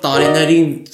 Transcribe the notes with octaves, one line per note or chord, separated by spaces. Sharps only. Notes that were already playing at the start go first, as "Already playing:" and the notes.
F#4 A#4 D5 D#5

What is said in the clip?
տարիներին